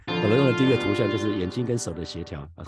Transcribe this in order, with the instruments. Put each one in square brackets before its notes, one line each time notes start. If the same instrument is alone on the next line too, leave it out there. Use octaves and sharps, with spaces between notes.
[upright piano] F2 D3 F3 [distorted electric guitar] F4
[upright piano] E2 B2 G3 B3 D4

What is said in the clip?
保罗用的第一个图像就是眼睛跟手的协调啊。